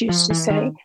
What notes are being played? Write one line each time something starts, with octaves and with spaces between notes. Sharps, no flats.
F3
E3
D#3